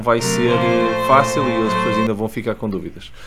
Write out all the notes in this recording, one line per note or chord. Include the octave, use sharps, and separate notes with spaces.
C3 F#3 A3 A#4
C3 F3 A#3 C5
A#2 A3
A#2 A3
A#2 A3
A2 F#3 A3 C5